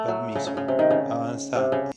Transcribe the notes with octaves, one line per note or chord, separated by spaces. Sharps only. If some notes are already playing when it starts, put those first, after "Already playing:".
Already playing: A3
F#3
C#3
C#3
C#3
C3
D#3
C#3
C3
C#3